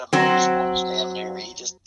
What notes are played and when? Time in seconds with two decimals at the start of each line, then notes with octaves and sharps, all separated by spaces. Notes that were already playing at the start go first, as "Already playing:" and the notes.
0.13 F#3 C4